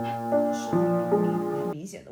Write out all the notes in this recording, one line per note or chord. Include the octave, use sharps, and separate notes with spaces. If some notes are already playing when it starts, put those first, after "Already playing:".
Already playing: A#2
D4
F3
G#3